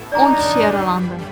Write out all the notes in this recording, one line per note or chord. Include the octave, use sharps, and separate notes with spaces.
D4 D#4 D5 A#5